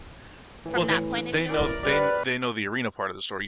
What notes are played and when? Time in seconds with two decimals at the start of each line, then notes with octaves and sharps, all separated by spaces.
0.66 A2 E3
1.48 A1 F#2 E4 A#4 D5
1.83 G#2 G3 B4 D5 F6 F#6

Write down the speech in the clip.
From well, that they, point of they view. know they they know the arena part of the story.